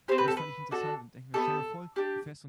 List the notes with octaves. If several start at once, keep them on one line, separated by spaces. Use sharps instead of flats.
C4 G4 C5
B4
A4
B4
D4 F#4 A4
B3 D4 G4 A4
D4 G4